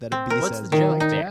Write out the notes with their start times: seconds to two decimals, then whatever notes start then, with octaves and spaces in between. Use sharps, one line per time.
0.12 C4
0.30 A#4
0.72 D#3
1.00 D#4